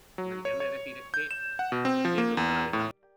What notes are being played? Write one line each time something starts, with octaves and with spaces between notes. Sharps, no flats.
F#3
C#5
C#5
G6
E7
F#5
B2
C4
F3
A#3
E2
A2